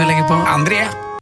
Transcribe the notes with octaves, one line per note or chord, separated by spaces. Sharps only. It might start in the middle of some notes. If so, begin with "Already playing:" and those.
Already playing: D#4
C5 C#6
G#4